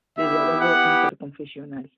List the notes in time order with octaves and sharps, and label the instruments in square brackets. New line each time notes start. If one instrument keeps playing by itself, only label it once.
[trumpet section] B3 E4 G4 E5
F#5